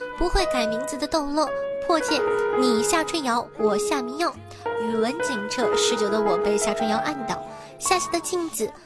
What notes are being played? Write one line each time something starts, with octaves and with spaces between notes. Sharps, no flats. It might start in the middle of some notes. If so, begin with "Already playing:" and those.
Already playing: B4
D#5
C#5
B4
A#4
G#4
A#4
G#4
G#4
A#4
B4
G#4
A#4
G#4
E4
G#4
A#4
E5
G5
C#6